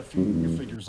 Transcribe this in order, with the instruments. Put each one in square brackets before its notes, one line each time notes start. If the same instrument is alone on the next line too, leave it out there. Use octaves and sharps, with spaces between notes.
[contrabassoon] F#2
G#2
E2